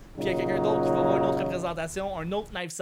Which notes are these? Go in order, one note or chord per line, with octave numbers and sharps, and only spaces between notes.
A#2 C#3 F#3 D#4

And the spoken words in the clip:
puis il y a quelqu'un d'autre qui va voir une autre représentation, un autre Knives